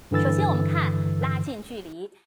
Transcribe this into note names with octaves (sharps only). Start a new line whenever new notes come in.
G2 D3 E3 E6 A6